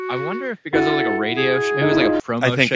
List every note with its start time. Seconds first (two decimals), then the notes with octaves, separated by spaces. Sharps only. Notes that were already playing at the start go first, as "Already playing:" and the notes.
Already playing: F#4
0.73 E4 F#4 A4
1.37 G#4
1.81 D#4
1.91 E4
2.01 D#4 F4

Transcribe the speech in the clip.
I wonder if because it was like a radio, sh- maybe it was like a promo I think show.